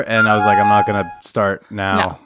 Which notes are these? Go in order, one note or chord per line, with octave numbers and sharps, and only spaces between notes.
F6
F#5
G#5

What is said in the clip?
And I was like, I'm not going to start now.